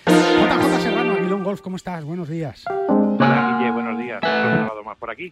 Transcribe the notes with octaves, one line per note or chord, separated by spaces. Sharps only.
F3 B3 D#4 F4 A#4
G4
G4 F5
G#3 C4 D4
C#3 A#3 C#5 G#5 F#6
F#5 C6 F6
A3 B4 E5 F#5 G#5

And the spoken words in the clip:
JJ Serrano, Aguilón Golf, ¿cómo estás? Buenos días. Hola Guille, buenos días. Otro sábado más por aquí.